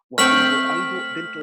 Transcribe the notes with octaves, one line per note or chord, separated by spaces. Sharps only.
A3 C4 F6 B6 F#7